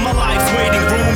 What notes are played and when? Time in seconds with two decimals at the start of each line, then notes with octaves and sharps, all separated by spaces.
0.12 C2 G4 B4 C5
0.33 D#4 G4 A#4 D#5 F6
0.50 D#2 C5
0.81 C4
0.99 A#3 A#4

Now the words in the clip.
my life's waiting room,